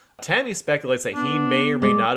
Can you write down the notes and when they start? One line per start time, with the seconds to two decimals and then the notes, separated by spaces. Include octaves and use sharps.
1.14 B3 D4
1.82 G#3 D5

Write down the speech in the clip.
Tammy speculates that he may or may not